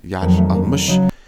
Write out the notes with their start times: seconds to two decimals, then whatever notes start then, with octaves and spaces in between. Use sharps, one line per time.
0.21 F2 D#3 F#3 A#3
0.37 A3
0.54 A#3
0.71 C#4
0.88 C#3 F#3 D#4